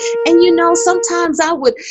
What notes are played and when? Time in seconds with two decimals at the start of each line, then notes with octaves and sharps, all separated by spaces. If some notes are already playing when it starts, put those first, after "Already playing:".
Already playing: A#4
1.07 A#4